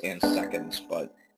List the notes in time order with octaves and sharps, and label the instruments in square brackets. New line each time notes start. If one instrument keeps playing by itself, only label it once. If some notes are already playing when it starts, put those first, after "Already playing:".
[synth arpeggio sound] G#3 B3 D4